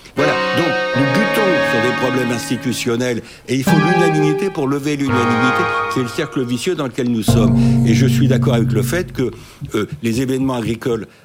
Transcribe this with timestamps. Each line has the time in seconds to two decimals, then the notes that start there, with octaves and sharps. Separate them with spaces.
0.18 F#3 C#4 D#4 F#4 C5
0.93 D#3 A#3 C#4 G#4 C#5
3.67 E3 G3 G4 G5 G#5
5.09 G#2 F4 G#4 A#4 G5 C#6 D#6
7.28 G1 G#2 C3 A#3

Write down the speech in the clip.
Voilà. Donc, nous butons sur des problèmes institutionnels et il faut l'unanimité pour lever l'unanimité. C'est le cercle vicieux dans lequel nous sommes. Et je suis d'accord avec le fait que euh, les événements agricoles